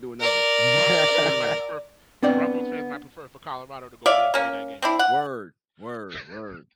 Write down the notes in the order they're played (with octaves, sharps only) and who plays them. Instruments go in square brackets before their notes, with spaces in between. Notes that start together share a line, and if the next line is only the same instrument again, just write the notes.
[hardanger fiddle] A#4 D5
[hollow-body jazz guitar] B3 C4 D4 C5 D5
[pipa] C#5 D5 E5 F5
A#3 C#4
C4 D4 E4
F#5